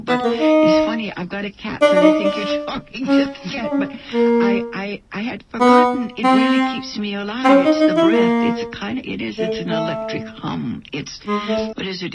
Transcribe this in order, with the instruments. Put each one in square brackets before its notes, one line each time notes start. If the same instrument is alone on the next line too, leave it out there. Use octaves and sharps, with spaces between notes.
[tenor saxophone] B3
A#3
D#4
D4
D4
D#4
D4
C#4
D4
C#4
A#3
B3
C4
C4
C#4
D#4
D#4
E4
A#3
A3
A3
G#3
A3